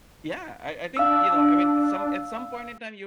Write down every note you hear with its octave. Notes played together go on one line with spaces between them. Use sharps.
D4 F5 E6